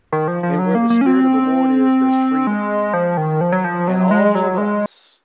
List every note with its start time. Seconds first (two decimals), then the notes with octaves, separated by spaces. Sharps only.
0.12 D#3
0.28 F3
0.43 F3
0.59 F#3
0.75 A#3
0.90 A#3
1.01 C#4
1.06 C4
2.47 G#3
2.93 F3
3.17 D#3
3.41 F3
3.52 F#3
3.64 F3
3.88 F#3
4.11 G#3
4.35 F#3
4.58 G#3